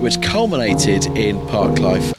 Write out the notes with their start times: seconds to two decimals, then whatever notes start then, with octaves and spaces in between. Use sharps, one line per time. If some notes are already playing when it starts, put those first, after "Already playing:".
Already playing: F3 A#3 F4 A#4
0.68 D#2 C#3 F#3
1.61 D#2 C#3 G#3 B3 F4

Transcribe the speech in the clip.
which culminated in Parklife